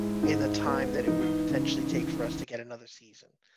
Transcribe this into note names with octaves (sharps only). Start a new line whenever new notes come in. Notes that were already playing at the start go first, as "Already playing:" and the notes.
Already playing: G#2 G#3 E4
G#2 D#4
B3
E3 D#4
C#3
E3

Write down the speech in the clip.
in the time that it would potentially take for us to get another season.